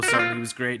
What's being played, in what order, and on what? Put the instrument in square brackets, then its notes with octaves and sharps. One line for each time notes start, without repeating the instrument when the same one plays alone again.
[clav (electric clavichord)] F#4
A#4
C4
F4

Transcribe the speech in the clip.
start, and he was great.